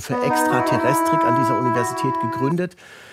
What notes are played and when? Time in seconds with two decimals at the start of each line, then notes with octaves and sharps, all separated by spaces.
0.11 B3
0.30 D#4
0.50 F#4
0.58 E4
0.67 D#4
0.76 E4
1.64 E4
1.75 F#4
1.86 E4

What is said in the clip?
für Extraterrestrik an dieser Universität gegründet.